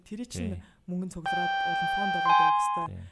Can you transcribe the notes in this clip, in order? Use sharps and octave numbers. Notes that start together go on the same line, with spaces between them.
G5
G#5 C6